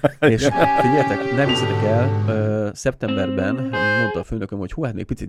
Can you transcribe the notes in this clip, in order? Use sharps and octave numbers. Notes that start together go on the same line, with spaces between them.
C#4 G4 G#5
G#2 B2 D3 F#4 A4 F7
C4
G#4 C5